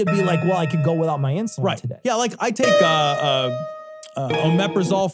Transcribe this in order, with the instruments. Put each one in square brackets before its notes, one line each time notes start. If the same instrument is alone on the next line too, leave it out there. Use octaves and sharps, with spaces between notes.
[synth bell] E3 D#5 E6 A#6 D#7 E7
[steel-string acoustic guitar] D#5
[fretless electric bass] D#3 E3 [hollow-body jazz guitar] A#4 G#5
[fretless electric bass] F3 B3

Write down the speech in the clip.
of be like, well, I can go without my insulin Right. today. Yeah, like I take uh, uh, uh, omeprazole